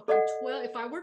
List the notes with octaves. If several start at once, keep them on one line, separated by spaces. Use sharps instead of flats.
A4 D5 D#5 F#5